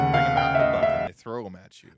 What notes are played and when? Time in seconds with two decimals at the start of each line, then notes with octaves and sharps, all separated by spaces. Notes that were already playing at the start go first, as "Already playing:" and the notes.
Already playing: D#2 C#3 F#5
0.14 F5
0.37 G5
0.55 E5
0.59 D#5
0.83 E5